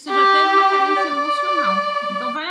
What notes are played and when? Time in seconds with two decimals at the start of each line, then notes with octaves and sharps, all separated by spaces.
0.10 G4
0.96 D5